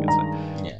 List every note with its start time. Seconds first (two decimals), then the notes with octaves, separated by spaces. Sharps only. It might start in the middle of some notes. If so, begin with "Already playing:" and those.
Already playing: G2 D#3 G#3 D4
0.08 A#5